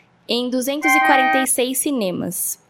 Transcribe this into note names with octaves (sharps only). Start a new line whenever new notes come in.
G5 C6
D#4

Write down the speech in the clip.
em 246 cinemas.